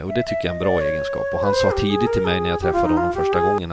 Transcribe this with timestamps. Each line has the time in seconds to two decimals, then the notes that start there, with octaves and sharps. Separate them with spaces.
0.09 E5
0.27 E5
0.45 D#5
0.63 D5
0.81 C#5
1.43 B4
1.53 C5
1.71 G4
1.89 G#4
2.07 A#4
2.25 G#4
2.61 G4
2.73 F4
2.85 D#4
2.97 F4
3.14 G4
3.32 G#4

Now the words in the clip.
och Det tycker jag är en bra egenskap. Och Han sa tidigt till mig när jag träffade honom första gången